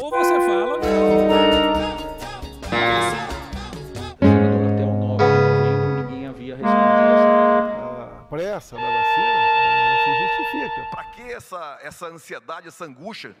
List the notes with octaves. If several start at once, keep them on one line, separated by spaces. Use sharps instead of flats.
F4 B4 G5 C6
G3 D#4 A4 F#5
D4 A4 A#4 A#5
A#2
G#2 G#3 C#4
C#3 B3
G#3 A#3
A#4 A5